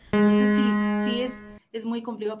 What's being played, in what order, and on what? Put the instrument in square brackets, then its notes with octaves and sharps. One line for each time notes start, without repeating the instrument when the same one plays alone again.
[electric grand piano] G#3